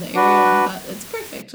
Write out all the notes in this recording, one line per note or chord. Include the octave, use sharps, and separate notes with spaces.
D4 F#4 B4